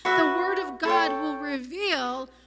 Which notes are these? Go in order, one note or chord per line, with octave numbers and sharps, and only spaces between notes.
F#4 B4 E5
A4 C#5 G5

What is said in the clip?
The Word of God will reveal